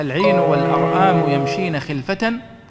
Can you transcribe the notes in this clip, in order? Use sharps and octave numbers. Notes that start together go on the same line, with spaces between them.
C#3 E3 C#5 B5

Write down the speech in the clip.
العين والأرآم يمشين خلفة